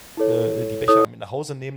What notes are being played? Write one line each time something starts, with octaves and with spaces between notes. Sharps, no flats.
E4 A4 C#5
E4 A4 C#5 D#6